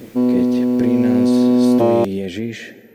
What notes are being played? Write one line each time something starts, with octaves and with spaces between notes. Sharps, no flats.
B2
A#2